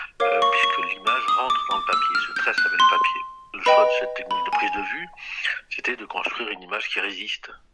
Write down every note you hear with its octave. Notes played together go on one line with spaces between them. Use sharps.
A#4 C#5 F5 D6
C#6
C#6
D6
D#6
D6
D6
E6
F6
G6
F#6
C6
B4 D#5 G5 B5
B5
G#5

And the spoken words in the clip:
puisque l'image rentre dans le papier, se tresse avec le papier. Le choix de cette technique de prise de vue, c'était de construire une image qui résiste.